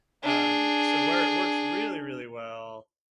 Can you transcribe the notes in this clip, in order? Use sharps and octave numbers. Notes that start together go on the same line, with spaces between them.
D4 G#4